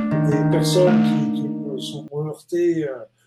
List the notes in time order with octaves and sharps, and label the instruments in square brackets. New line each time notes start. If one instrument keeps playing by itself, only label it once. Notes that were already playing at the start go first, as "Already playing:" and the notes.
Already playing: [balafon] A3 [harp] D4
[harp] D#3
D#3
A#3
D4
[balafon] A3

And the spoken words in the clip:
des personnes qui, qui me sont heurtées